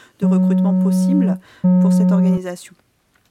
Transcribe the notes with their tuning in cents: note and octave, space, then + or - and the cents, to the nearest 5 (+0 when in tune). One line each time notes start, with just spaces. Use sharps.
F#3 +0
F#3 -30